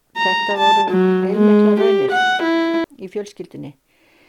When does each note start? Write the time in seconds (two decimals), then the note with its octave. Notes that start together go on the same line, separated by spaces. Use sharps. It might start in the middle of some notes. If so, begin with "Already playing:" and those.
0.17 A#5
0.58 A5
0.91 F#3
1.33 G#3
1.80 G4
2.12 F#5
2.43 E4